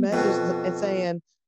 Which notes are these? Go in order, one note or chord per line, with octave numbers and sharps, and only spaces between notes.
F2 B2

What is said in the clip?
message saying,